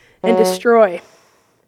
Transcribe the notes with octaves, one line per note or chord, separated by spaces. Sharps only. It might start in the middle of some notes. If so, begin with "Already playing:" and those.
F#3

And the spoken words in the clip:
and destroy.